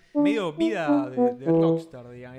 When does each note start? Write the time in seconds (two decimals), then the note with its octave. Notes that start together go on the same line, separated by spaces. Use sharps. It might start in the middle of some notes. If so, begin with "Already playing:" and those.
0.16 D4
0.59 E4
0.88 D4
1.17 B3
1.47 E3